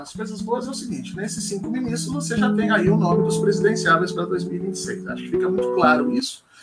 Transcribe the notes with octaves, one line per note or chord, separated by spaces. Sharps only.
F#3
A3
C#4
F#3
E3
G#3
D#4
E3
E3
G#3
D#4
E3
A4
C#4
F#4
F#3
A4
C#4
F#4
F#3
B3
F#4
B4
B3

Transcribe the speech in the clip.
As coisas boas é o seguinte: nesses cinco ministros você já tem aí o nome dos presidenciáveis para 2026. Acho que fica muito claro isso.